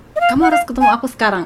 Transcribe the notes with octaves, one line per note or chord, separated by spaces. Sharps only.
D#5
F5
F#5
F5
G#5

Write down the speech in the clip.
kamu harus ketemu aku sekarang.